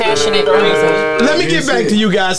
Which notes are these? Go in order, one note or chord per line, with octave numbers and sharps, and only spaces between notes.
D3 G#4
A4
G#4
A4
D3
D#3 G#4
A4
G#4
G4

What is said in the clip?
Passionate conversation. Let me get back to you guys.